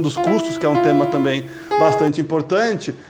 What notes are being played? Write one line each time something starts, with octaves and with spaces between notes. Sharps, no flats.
F4
E4
F4
G#4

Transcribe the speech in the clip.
dos custos, que é um tema também bastante importante,